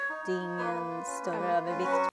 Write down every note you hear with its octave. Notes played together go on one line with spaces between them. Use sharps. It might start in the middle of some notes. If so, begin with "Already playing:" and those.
Already playing: C#5
D#4
D#4
D#4
A#3 B4
A#3
F4
C#4
A#3
A#3
F4
C#4
F#3 F#4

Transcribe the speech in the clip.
det är ingen större mm. övervikt